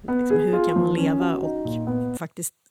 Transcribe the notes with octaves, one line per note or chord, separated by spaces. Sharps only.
B3
G#4
F4
F3
C#4
F#4
D#4
A#2
B3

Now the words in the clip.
Liksom, hur kan man leva och faktiskt